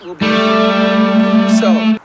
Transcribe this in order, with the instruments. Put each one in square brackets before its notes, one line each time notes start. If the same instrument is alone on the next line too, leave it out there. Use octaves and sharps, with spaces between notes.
[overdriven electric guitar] G3 [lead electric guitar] A3